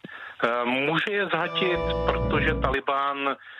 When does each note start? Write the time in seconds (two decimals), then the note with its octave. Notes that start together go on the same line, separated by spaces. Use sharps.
1.41 E3 D5
1.76 A#1
2.20 B1 G#2 C#3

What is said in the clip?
Eh, může je zhatit, protože Talibán